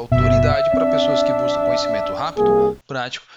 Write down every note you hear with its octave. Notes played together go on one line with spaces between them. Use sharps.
F#1 B2 E5
C4 D4
C2 A#3 G#4